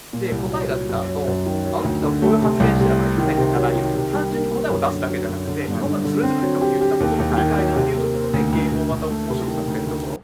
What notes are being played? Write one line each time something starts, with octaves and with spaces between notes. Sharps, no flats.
A#2
C2
F#3
F#3
F#2
F#3
F#2
D#3
F#3
D2
D3
A3
C3
C2
C3
C3
D#3
C3
F#3
D#3
C3
G3
A#3
A#3
F#2
D3
F#3
F#2
D3
G2
D3
D3
C4
F#3
G4
G4
D#2
D#2
D#3
F#3
C3
A#3
A#3
D2
D2
D2
D2
A3
C3
D#3
D2
D2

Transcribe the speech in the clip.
で答えが出た後あの人はこういう発言してたからインサイダーじゃないよねと。単純に答えを出すだけじゃなくて、うん今までそれぞれの人が言ったことの振り返りっていうところでゲームをまた面白くさせているところ。